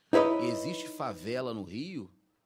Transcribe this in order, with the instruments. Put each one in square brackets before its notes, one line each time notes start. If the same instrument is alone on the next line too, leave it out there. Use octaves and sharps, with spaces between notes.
[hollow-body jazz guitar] D#4 E4 B4 C#5 D#5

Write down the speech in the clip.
existe favela no Rio